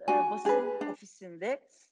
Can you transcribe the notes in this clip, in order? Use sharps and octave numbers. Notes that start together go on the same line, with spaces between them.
D4 F#4 G#5
D4 G#4 B4
D4